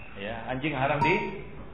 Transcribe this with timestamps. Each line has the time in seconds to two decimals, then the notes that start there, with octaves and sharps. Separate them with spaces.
1.01 A#5